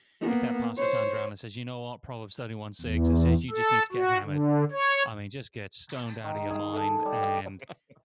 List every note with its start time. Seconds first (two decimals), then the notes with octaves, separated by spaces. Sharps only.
0.21 A#3 B3
0.77 C5 C#5
2.81 E2
3.50 A4
3.92 F#4
4.24 D3
4.72 C#5
6.24 D#3
6.50 G#4
6.73 A4
7.05 G3